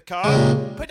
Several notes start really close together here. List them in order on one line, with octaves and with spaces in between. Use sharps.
G#3 C#3 G3 A#2